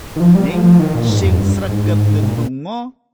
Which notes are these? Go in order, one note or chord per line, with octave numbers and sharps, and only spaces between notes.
D#3
F3
G3
F3
F3
D#3
A#2
G#2
G2
F2
G2
G#2
C3
A#2